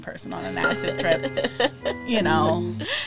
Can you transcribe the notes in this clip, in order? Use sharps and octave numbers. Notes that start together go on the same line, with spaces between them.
C3 G#4
F6
E2 B4
G#2 F3 G#3 A3